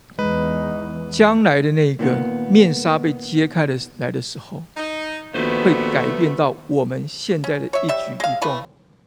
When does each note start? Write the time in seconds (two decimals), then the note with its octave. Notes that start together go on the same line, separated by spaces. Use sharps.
0.19 E2 G#3 D#4 B4
1.99 A#2 D#3 A#3 B3
4.77 D#4
5.34 A#1 C3 D#3 A3 B3 F#4 B4 C5
7.44 C#4
7.73 C#5 E5
7.89 G3 E5
8.20 G#3 F5
8.42 E3 A3 B4